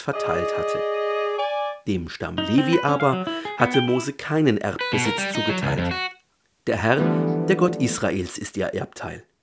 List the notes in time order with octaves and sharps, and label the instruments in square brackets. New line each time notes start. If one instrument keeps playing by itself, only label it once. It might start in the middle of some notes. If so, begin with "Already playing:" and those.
[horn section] G#4 D5 D#5
D5 G#5
[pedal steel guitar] D#4
C4
B4
C#4
F5
F#3
E4
G#4
B3
G5
E4
[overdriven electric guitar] B4
B2
A#4
G3
D#4
F#3
C#2
F2
F#4
[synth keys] D3 E3 F3 G3 A3 B3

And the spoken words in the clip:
verteilt hatte. Dem Stamm Levi aber hatte Mose keinen Erbbesitz zugeteilt. Der Herr der Gott Israels ist ihr Erbteil,